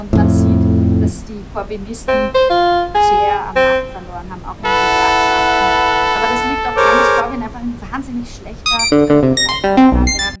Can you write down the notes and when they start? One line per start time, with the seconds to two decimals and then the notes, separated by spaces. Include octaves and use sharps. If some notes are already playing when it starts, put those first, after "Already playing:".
0.13 F2 A2
2.08 C4
2.35 C5
2.50 F4
2.95 G#4
3.56 C4
4.65 E4 A4 B4 F#5
6.77 G#4 A#4 C5 C#5 D6
8.66 D#6
8.79 D7
8.92 D3
9.10 D3
9.23 C3
9.37 A#6
9.49 C6
9.64 G3
9.77 C4
9.92 B1
10.07 C7
10.19 A6